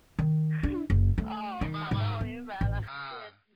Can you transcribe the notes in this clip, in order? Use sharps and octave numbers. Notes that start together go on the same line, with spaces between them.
D#3
D4
F#1
A3
D#3
G#2
B3
A1